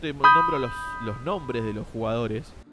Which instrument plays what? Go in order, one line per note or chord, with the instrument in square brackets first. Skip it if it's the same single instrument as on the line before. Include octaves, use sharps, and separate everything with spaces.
[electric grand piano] B5 D#6 G6